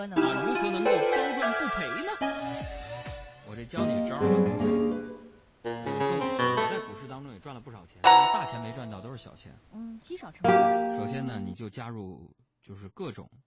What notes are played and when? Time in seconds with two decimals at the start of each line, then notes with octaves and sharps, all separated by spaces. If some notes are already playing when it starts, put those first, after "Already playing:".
0.16 D#4 E4 G4 G#5 F6 E7
0.55 F4 D#7
0.85 A4 B4 C5 D5 G5 G#5
1.12 F#5 G#5 G6 B6
1.42 E5 D6 F6 G6 G#6 B6
2.21 C#4 D#5 G#5
3.77 A#3 F4 G4 D#5
4.20 F#3 G3 B3 C4 G#4
4.46 A#2 D4 G#5
4.59 D2 A#3 G4 G#4 C#5
4.91 B4
5.65 A#2
5.86 C#3
6.00 C#3
6.21 C4
6.39 B2
6.57 A3
8.04 E3 F#5 A#5
10.44 A#3 G4